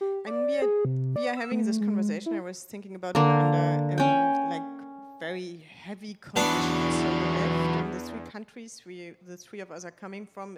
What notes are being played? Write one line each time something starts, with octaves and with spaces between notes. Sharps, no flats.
G4
D5
G#4
C3
D5
E6
A3
G#3
E4
D3 A#3
C#4 G5
E2 E3 F#3 B3 D4